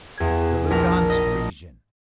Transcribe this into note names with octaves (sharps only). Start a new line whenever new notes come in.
E2 G#6
A#1 A#4
D#5